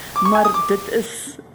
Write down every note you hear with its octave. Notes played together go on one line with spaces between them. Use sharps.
D6
C#6
G#5
D#6
D6